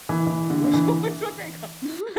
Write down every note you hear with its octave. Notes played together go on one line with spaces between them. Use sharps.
E3
E3
D3
D3
E3